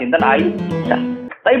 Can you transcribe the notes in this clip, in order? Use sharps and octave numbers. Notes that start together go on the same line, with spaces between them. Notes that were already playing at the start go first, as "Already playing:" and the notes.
A3
G#3
F3
E3
B3